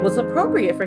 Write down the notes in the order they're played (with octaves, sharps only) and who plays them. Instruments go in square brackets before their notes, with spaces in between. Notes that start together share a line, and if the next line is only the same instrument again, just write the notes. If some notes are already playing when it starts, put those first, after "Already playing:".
Already playing: [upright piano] F2 D#3 G#3 [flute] C5
[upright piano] G#2 D#3 C4 D#4